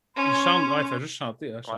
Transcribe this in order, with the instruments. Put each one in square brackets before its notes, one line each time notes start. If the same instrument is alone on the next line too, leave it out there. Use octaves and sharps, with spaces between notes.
[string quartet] C#4 [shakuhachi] C6